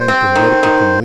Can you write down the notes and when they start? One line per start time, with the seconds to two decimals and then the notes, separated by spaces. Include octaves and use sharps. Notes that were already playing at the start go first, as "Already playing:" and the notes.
Already playing: C5
0.08 C4
0.35 D#3
0.63 D#3